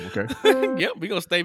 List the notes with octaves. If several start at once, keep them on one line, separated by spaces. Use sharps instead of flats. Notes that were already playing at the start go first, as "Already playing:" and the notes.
Already playing: A4
C4 C5